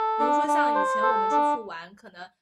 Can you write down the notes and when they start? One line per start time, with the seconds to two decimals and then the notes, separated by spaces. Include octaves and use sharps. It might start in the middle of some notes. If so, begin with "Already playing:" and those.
Already playing: A4
0.20 D4
0.48 D4
0.75 C5
1.03 A4
1.31 D4